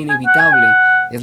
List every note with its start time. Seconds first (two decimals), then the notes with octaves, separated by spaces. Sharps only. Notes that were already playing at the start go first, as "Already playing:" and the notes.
0.10 G#5
0.26 F#5
0.39 G#5
0.53 F#5